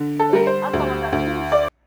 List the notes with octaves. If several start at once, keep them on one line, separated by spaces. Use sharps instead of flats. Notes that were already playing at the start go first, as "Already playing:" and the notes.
Already playing: D3
A4
G3 A#4
C5
D2
D2
D5